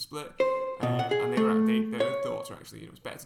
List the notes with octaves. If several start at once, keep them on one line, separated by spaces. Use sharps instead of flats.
C5
B2
F#5
G#4
A3
C#5